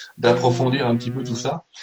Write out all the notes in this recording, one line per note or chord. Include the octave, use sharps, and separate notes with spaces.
B2 F3 B4
B2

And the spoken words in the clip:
d'approfondir un petit peu tout ça.